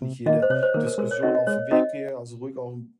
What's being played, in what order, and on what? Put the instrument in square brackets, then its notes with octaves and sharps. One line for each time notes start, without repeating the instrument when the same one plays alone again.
[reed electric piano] C3
[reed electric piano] D#3 A#3 [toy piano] D#5
[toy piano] C5
[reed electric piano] C3 [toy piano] C#5
[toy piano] C5
[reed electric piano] D#3 A#3 [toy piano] A#4
[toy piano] A#4
[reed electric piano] G#3 [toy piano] A#4
[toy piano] C#5
[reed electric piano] C4 D#4 F#4 [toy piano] D#5
[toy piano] D#5
[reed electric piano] G#3 [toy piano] C#5
[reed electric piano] C4 D#4 F#4 [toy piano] D#5